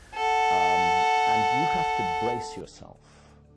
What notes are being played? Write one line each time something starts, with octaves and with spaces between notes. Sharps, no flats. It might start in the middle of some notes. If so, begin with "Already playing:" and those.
A4 F#5